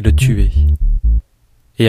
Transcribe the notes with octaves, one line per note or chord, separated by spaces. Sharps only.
D2
C3
F#1
D2
D1
A1